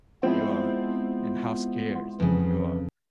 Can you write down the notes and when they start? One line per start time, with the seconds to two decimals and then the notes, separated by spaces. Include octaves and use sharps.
0.23 F3 G#3 B3 C4 E4 F4
2.20 F2 C#3 E3